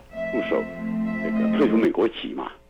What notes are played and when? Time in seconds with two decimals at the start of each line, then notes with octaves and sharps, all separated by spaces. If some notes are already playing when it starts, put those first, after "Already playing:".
0.11 F3 A3 C4 E5
1.05 E5
1.36 D#5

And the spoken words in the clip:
副手这个退出美国籍嘛。